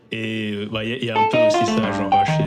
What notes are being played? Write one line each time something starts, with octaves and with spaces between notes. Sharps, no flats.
A4
D#4
F4
A3
G2
G5
D#3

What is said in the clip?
Et euh, bah, il y, a- il y a un peu aussi ça, genre chez